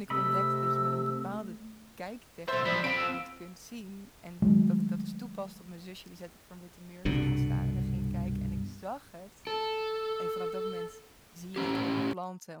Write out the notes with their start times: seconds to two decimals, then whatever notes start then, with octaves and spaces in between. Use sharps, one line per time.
0.10 C3 A3 D#5 B5 E6
2.48 B2 A4 C5 E5
2.65 F3 D4 B5
2.84 C4 F4 B5 D7
2.97 E6
4.42 D#3 F#3 G#3 A3
7.05 C2 G2 B2 D3
9.47 A4
11.56 A2 C#4 G4